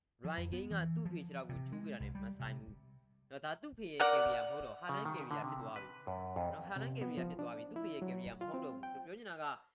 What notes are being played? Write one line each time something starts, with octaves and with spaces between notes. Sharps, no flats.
F3
F2
B3
E3
F3
C3
G#3
C2
G3
C3
A#4 D5 F#5
C#3
D#3
D3
C3
B4
F#2
F2
C3
B3
F3
D4
E4
F#3
F4
C4
G5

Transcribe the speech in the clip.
Ryan Kane ကသူ့ဖေခြေထောက်ကိုချူးခဲ့တာနဲ့မဆိုင်ဘူး။ နော်ဒါသူ့ဖေရဲ့ career မဟုတ်တော့ Haaland career ဖြစ်သွားပြီ။ နော် Haaland career ဖြစ်သွားပြီသူ့ဖေရဲ့ career မဟုတ်တော့ဘူးဆိုပြောချင်တာက